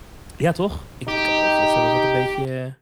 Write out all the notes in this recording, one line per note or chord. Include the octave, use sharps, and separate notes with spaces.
D#4 G4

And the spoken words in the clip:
Ja, toch? Ik, ik kan me wel voorstellen dat dat een beetje...